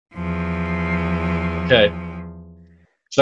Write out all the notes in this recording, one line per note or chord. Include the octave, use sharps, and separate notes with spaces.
E2 F3